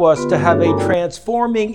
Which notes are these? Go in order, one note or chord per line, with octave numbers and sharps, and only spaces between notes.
D3 B3 F4 G4 B4 C6
G2 G3 A3 F#4
C#4 D4 F#4 G#4 A4 C#5
A4 A#4 G#5 A#5 B5 D6
E4 F#4 A4 D5 G5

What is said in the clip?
us to have a transforming